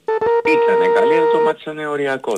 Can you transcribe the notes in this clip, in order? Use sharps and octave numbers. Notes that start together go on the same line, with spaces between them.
A4
A4
A#4
A#4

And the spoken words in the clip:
Ήτανε καλή, αλλά το ματς ήταν οριακό.